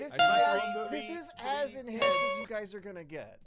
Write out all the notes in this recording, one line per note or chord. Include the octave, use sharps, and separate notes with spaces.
F5
C#5